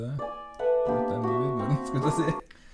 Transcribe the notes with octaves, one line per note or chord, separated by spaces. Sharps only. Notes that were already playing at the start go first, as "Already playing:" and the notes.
D5 G#5
A4 B4 E5 F#5
A#3 B3 D4 G4
F#4 E5
C4
G#3 D4 A#4 C#5